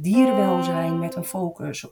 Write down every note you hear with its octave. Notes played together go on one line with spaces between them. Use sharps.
C4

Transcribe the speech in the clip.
dierenwelzijn met een focus